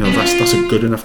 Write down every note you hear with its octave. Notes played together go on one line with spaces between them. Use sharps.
B3
C#4
F4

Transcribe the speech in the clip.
know that's that's a good enough